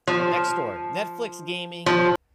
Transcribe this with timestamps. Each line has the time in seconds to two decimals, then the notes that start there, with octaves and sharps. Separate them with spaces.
0.07 F3
1.86 F3